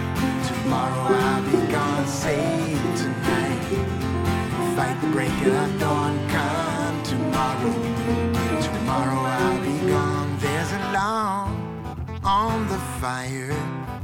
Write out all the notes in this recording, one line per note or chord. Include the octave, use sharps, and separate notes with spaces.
C4
C4
G3
A#2
C#4
C#3
F3
F3
G3
F4
F4
D#3
G3
D4
D4
D4
D#4
A#3
A#3
D#4
C#4
F#3
F#3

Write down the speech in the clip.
Tomorrow I'll be gone. Save tonight. Fight the break of dawn. Come tomorrow. Tomorrow I'll be gone. There's a log on the fire,